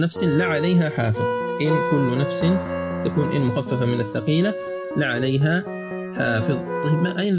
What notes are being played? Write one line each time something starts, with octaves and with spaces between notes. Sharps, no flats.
F#2 A#4
F#4
F#4
F#4
A#3 B4
F3
F3 B4
F3
F3 C#5
F2
F2 C#5
F3
D#4 B4
B3
G#3 B4
D#4
D#4 C#5
F#4
F#4
D#4
G#4
G#4
F#3 D#5
F#3
B3 C#5
F3
G#4 B4
F3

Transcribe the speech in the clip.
نفس لعليها حافظ. إن كل نفس تكون إن مخففة من الثقيلة لعليها حافظ. طيب ما أين